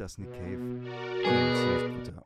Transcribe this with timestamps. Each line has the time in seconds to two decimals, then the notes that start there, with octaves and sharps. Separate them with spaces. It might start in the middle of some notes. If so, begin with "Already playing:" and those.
0.17 B2
0.79 F#4 A#4 D5
1.25 B2 G#4 B4